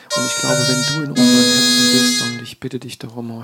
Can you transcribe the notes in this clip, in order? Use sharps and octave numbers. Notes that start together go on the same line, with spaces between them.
A#4 D5 C6
D3 D5 F#6
A#3 B3 G#4 D#5